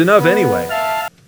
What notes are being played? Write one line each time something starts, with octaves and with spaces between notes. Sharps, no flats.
B3
E5 F5 A5 F6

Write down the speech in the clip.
enough anyway?